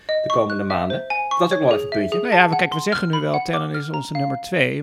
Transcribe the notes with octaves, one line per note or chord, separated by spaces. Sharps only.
D#5
C#6
F#6
E5
C5
G#5
C#6
C#5
G#4
E5
G#4
A5
F#5
C6
F6
B5
F#5
D6
F6
A#5
F5